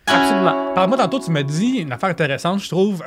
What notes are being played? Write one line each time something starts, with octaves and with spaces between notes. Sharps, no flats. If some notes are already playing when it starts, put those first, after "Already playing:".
C#4 E4 F#4 G#5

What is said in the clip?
absolument. Parle-moi tantôt, tu m'as dit une affaire intéressante, je trouve.